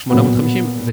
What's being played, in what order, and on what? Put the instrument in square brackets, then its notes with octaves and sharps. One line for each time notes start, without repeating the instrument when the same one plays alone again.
[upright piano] A#2 F#3 B3